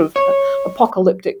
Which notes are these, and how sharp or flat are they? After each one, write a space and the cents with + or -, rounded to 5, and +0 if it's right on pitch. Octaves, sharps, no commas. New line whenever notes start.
C#5 -10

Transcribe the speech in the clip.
of apocalyptic